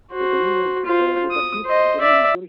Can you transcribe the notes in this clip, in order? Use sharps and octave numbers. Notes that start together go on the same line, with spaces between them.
F#4 C5
F4 C5
D#6
C5 D#5
D5 E5